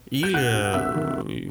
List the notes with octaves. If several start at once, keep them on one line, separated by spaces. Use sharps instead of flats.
G6
D2 F#5 F#6
D2
C3 E5 E6
D#3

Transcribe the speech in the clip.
или э,